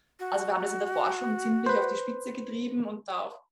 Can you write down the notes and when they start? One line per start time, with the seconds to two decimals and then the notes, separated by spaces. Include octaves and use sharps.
0.19 F#4
1.66 B4 C5